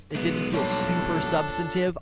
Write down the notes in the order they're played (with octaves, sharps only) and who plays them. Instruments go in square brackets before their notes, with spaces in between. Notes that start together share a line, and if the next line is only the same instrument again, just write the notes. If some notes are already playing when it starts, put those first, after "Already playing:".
[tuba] B1 [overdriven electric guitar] G#3 B3
[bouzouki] F3 C#5 [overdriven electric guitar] G3 A#3 [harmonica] D4 A4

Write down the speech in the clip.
It didn't feel super substantive.